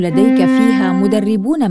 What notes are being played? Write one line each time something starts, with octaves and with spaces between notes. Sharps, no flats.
C4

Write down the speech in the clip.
لديك فيها مدربون